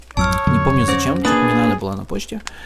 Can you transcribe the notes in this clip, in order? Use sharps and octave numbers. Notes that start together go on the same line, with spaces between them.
G#1 F2 F#3 C#5 A5 E6 F6
F2 D3 F#3
C#4 C5 A#6
A#3 D4 G#4 B4 D#6 A6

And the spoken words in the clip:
Не помню зачем, что-то не надо было на почте.